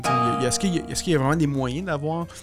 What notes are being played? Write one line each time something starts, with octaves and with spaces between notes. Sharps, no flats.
F#2 A#3 D#5 G#5